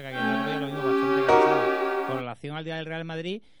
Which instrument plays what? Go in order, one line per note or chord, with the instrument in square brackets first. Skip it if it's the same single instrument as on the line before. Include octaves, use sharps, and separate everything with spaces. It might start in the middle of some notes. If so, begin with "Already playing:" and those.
[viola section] A3 C#4 G5
C#4 G4
[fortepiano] D#4 F#4 A#4